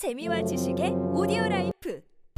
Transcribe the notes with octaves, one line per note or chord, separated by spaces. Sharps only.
F#2 C#3 F3 A3
C4
C4
C#4
B3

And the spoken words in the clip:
재미와 지식의 오디오 라이프